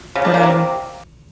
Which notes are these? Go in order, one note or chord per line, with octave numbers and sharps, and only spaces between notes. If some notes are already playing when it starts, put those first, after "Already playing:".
C#3
D4
A#3
C3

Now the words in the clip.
por algo.